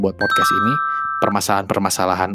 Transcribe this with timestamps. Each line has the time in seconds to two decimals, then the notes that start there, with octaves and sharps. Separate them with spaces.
0.21 G6
0.31 E6
0.42 D6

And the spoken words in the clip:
buat podcast ini permasalahan-permasalahan